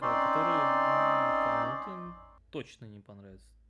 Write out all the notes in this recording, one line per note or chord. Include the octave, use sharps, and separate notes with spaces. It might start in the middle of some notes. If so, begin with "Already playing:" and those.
C4 C#4 D#4 D5 C6